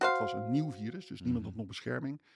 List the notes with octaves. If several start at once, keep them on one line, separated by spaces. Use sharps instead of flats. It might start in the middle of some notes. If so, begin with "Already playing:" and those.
F#4 C5 F5